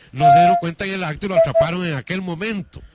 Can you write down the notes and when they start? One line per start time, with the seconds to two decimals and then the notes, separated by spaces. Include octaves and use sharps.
0.22 F5
1.36 E5
1.55 E5